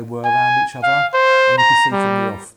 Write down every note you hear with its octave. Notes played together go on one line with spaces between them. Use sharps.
G#5
F5
C5
A#5
G3